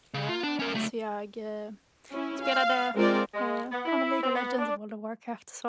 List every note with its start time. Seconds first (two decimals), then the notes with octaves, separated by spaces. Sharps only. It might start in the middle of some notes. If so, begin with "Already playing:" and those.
0.14 C#3
0.29 F4
0.43 D4
0.59 C#4 A#4
0.74 C#2 A3
2.12 C#4 E4
2.43 F5
2.94 G#3 C4 F4 A#4 D5
3.34 G#3
3.72 B3
3.86 E4
4.23 C4
4.35 B3
4.58 D4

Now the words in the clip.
Ah. Så jag eh, spelade eh, League of Legends och World of Warcraft och så.